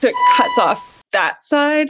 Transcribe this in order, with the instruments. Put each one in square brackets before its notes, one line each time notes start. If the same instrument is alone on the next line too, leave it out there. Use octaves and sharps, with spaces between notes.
[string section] B5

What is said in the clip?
So it cuts off that side.